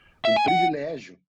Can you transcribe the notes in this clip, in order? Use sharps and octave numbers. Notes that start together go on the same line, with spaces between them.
E5
G#5
F#5